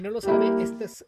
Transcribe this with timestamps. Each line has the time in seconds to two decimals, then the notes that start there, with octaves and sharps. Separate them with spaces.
0.23 G4
0.26 G3
0.29 E4
0.31 A#3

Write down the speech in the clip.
no lo sabe, estas,